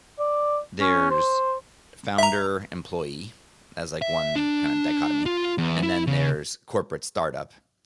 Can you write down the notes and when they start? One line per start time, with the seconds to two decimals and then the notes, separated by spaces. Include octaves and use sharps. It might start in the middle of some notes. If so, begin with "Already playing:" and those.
0.19 D5
0.80 C#4
1.11 C5
2.18 E5 A#5
4.02 E5
4.36 D4
5.26 F4
5.58 E2
5.83 E4
6.07 C#3